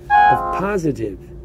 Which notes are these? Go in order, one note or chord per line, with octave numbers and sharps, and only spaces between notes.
G#3 C4 F4 F#5 G#5